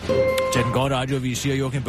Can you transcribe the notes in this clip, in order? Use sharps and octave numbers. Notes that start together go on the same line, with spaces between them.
C5